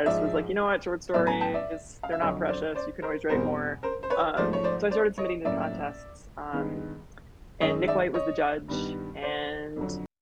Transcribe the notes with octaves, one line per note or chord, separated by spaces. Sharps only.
G#2 F3 G#3 D5 E5
A2 F#3 B3 D5 E5
G#5 A#5
G5 A5
D5 E5
F5
E5
F2 D3 F#3 C#5 D#5
C5 D5
C5 D5
A#4 C5
E2 B2 G3 C4 A#4 C5
A#4 C5
C5
B4 C#5
G#2 F3 A3 C5 D5
C#5
C5 D5
C5 D5
C#5 D#5
A2 F#3 A#3 C#4 D5 E5
G2 D#3 G#3 B3
F#2 D#3 G#3 C#5 D#5
D5 E5
C#5 D#5
G2 D#3 G3 B3
C5 D5
F2 D3 F#3